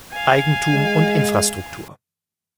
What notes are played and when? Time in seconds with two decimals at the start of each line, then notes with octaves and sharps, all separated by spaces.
0.12 F5 G#5
0.74 G#3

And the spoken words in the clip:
Eigentum und Infrastruktur.